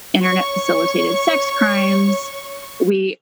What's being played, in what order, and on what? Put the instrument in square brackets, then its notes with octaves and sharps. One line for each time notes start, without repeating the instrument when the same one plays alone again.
[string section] C#5 C#6